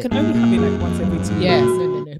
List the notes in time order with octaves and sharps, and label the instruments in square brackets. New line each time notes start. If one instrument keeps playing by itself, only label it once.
[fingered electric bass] G#2 [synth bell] A#3
[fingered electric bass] A#2
[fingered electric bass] F#2 [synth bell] G#4
[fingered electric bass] F2
[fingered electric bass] F#2 [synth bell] F#3
[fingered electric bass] F2
F#2
G#2
[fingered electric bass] A#2 [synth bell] F#4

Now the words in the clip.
can only have it like once every two Yeah, years. no, no, no.